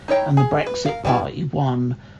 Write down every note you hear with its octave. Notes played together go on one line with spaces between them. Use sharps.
D#4 E4 C#5 G5
G#4
B4
A#4 F5
G3 B3 C#4 D4 E4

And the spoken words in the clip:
and the Brexit Party won